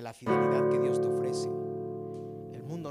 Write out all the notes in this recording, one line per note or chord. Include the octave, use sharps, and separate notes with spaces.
A2 D3 F3 F#4